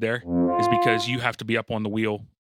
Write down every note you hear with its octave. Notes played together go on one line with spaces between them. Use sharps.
F2
F4